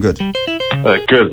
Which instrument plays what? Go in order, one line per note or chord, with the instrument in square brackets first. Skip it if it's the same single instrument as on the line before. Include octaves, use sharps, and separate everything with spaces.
[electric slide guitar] G3
C5
E4
C5
C#3
G#4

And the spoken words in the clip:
good. Uh, good,